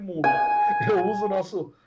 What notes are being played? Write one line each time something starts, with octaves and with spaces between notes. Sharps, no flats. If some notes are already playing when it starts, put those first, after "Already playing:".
G#5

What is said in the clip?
mundos. Eu uso nosso,